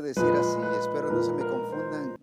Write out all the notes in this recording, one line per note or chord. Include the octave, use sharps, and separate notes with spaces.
A#2 F3 G#3 B4
B4
B4
A#2 F3 G#3 A#4
A#4
C5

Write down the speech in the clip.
decir así, espero no se me confundan,